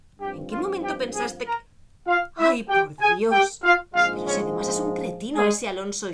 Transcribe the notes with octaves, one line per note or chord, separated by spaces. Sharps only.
G2 F3 C4 G4 G5
F4 F5
G4 G5
G#4 G#5
A#4 A#5
F4 F5
E4 E5
G4 G5
G#4 G#5
G4 G5
F4 F5
A#1 G#2 F3 G#3 F4 F5
C#4 C#5
G#3 G#4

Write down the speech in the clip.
¿En qué momento pensaste que... ¡Ay, por Dios! Pero si además es un cretino ese Alonso